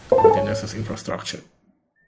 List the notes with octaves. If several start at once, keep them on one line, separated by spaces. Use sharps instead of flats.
C5
A5
A4
G#5
C#5